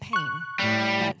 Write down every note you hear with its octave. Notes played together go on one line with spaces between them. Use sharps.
C#6 F#6
A2 G3